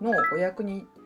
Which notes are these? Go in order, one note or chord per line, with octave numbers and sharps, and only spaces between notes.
G#6
E6
B6